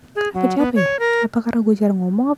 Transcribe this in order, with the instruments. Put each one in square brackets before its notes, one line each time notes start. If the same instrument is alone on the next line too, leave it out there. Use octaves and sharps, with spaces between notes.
[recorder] G#4
F#3
B3
C#5
A#4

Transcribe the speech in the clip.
Kenapa capek ya? Apa karena gue jarang ngomong?